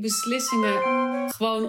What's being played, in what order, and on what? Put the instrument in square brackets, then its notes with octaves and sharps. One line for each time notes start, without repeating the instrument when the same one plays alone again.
[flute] E6
C6
[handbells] C5 F#6
B3 G5 D7
[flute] C#5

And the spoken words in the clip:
beslissingen gewoon